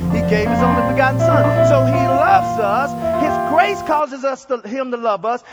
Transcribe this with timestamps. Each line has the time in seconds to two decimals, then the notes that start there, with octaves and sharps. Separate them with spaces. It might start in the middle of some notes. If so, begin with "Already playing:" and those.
Already playing: F1 F2 D3 F3
0.10 D4
0.46 A#3
0.59 C4
0.71 D4
0.83 A#1 A#2 G3 C4
1.19 E4
1.31 D4
1.44 D4
1.56 E4
1.93 F4
2.11 F4
2.28 G2 E3 A#3
3.02 E4
3.13 F4
3.26 G4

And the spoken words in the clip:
He gave His only begotten Son. So He loves us. His grace causes us to, Him to love us.